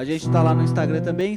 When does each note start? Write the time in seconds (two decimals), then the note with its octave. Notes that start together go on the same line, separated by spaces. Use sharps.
0.23 B2 E3
0.80 F3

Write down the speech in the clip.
a gente tá lá no Instagram também.